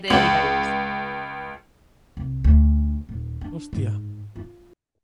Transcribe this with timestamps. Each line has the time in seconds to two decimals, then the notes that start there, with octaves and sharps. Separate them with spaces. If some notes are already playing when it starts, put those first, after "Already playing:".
0.08 C#2 F#7
2.17 C2
2.44 D2
3.09 D#1
3.41 D4
3.73 G#2
4.36 F4